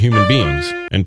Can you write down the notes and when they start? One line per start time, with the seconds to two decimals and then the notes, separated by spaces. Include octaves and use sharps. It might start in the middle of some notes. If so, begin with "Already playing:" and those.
0.11 D5
0.42 F4